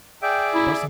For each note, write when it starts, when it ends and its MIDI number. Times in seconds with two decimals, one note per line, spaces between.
0.22 0.84 68
0.22 0.84 74
0.22 0.84 76
0.22 0.47 79
0.54 0.76 64